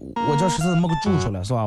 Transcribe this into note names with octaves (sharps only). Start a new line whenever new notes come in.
A#3
F5
A5
F#2